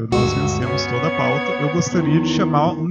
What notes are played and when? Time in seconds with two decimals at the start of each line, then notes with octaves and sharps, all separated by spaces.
0.12 D2 G2 G#3 F#4 E6
0.62 B3 C#4 C#5 G#6
1.89 E2 D#3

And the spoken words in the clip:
nós vencemos toda a pauta, eu gostaria de chamar um